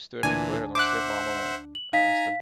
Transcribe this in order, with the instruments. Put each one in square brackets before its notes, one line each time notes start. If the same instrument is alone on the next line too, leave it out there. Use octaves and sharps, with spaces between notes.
[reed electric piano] D2 D4 A5 [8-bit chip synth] A#2 E3 [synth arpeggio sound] G#5
[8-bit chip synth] C5 E5 F#5 [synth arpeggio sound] D6 F#6
[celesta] F#7
[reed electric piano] D#4 [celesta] F5 B6 [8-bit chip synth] G#5 A#5